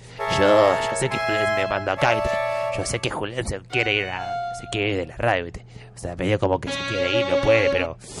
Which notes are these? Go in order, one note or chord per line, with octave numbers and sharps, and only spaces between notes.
G#4 A#4 C#5 E5 A5
E5 G#5 C6
C#5 D5 E5 A5
F#5
F5
C#4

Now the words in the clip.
Yo, yo sé que Julián me mandó acá, viste. Yo sé que Julián se quiere ir a, se quiere ir de la radio, viste. O sea, medio como que se quiere ir, no puede, pero,